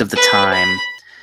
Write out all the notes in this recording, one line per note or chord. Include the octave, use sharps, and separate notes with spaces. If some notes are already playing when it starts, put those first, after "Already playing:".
B4
B5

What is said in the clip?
of the time